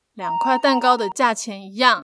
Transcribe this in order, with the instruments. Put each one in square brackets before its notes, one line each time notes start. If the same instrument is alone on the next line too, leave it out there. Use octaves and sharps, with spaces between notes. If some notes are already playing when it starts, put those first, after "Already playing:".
[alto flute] A#5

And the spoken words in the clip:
两块蛋糕的价钱一样，